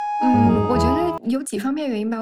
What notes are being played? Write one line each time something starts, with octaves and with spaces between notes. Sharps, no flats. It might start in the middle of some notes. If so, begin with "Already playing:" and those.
Already playing: G#5
D#4
G#2
F#2 G#4
G#2
E2 E4
E4